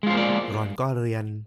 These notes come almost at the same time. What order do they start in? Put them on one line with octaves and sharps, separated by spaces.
G#3 F4 C5 A#3 D5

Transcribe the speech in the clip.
รอนก็เรียน